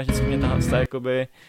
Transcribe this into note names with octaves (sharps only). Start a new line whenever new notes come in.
B1 C3 G#3
C#3
C2 F2 B2 E3
D2 C#3 A#3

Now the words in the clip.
Vždycky mě tahle ta, jakoby,